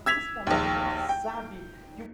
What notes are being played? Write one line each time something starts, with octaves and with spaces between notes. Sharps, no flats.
E6 G#6 B6 F7
A#1 D#2
G5